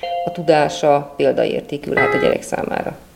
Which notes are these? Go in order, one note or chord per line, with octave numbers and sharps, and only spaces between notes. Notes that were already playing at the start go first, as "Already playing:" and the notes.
C5 F5
G#4 E6 G6 B6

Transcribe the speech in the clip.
A tudása példaértékű lehet a gyerek számára.